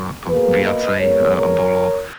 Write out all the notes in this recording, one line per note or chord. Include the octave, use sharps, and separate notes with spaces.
B2 A#3 G#4 B4
B4 D#5
A#2 G#3 B3 A#4 C#5
A#4 C#5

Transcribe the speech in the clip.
to viacej bolo